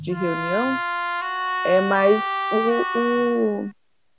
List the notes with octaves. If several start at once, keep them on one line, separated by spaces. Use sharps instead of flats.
F4
F#4
G4
F#4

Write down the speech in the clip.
de reunião é mais o, o,